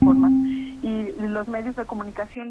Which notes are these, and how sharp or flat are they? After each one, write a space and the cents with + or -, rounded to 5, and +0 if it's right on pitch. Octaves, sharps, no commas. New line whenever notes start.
C4 +20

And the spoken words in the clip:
formas. Y los medios de comunicación,